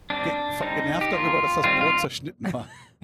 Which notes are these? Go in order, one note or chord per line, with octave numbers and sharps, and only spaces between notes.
D#3 G3 C4 D4
D3 G3 C4 D#4
G4
F3 A#3 F4
D#3 G3 C4 F4
F4